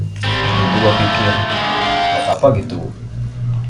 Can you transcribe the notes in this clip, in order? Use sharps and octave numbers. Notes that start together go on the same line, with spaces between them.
G3 C4
F#2 C#3
A3 F4
D3 G#3
F5 G5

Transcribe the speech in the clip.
itu gue pikir buat apa gitu?